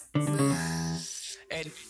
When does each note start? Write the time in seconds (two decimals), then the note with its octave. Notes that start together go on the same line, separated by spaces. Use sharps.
0.15 D3
0.27 D3
0.39 C#3
0.50 E2